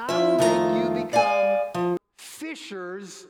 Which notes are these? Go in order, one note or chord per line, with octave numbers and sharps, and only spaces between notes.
F3 E4 F4 E5
F2 D#3 A3 F4 G4 A#5
D5 F5 G5 G#5
F3